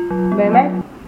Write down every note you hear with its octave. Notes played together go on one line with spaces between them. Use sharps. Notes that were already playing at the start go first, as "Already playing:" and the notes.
Already playing: F4
F#3
B3
F#3